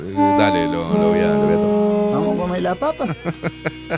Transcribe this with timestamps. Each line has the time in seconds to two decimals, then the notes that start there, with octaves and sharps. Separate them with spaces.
0.14 D4
0.90 F#3 G#3